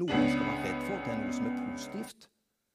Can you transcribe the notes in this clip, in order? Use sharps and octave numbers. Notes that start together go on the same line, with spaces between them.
C#2 B3 C#4 D4 G#4 F#7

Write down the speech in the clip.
noe vi skal være redd for. Det er noe som er positivt.